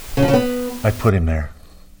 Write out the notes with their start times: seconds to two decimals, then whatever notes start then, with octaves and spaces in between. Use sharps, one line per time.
0.17 C#3
0.22 F3
0.28 C#3
0.33 B3